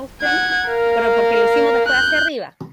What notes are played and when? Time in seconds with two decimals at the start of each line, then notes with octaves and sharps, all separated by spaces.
0.21 F#5 G#6
0.68 A#4 F5
1.88 F#6 G6